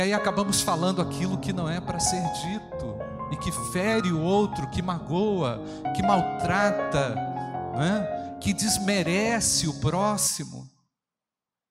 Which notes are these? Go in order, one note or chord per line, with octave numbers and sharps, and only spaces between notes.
G#3 C#5
C#3
C#3
F#1
C3
C#2
C4 G#5
G#5
F#5
C4
G#5
F3 G#5
D#2 C5
F1 C#5
C6
D#2
C#6
A#2 C#6
A#2 D#6
F6
D#6
C2
A#5
C2
G#5
G#1
G#1
G#1
D#3
C#3 F#5
F5
G#3 F#5
G#3 F5
D#5
C#4
C#5
C3 C#5
F#5
F3
G#5
F2 F#5
F5
F2
D#5
D#5
F#2 F5
F#2
F3 F#5
D#5
F#2
C#5
C5
C#2 C#5
C#3
C#2
C#5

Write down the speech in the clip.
aí acabamos falando aquilo que não é para ser dito, e que fere o outro, que magoa, que maltrata, né? que desmerece o próximo.